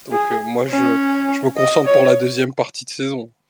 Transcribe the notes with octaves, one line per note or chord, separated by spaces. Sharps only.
G#4
C#4
D#5
C#5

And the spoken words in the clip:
Donc euh, moi, je, je me concentre pour la deuxième partie de saison.